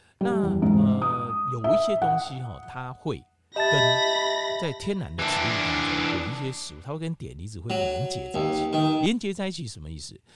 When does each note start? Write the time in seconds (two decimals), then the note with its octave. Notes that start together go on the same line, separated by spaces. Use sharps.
0.21 G3
0.43 E2
0.62 G#2
1.02 D#6
1.64 E5
2.02 F#5
3.56 G4 D#5 E5 A5 B5 A6 A#6
5.19 E3 D4
7.70 F#3
8.34 D#2
8.73 D#3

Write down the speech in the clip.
那呃有一些东西哈，它会跟。在天然的植物当中，有一些食物，它会跟碘离子会连接在一起。连接在一起什么意思？